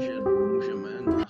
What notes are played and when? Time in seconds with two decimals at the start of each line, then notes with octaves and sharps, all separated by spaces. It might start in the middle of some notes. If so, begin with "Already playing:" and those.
Already playing: C4
0.26 G4
1.07 E4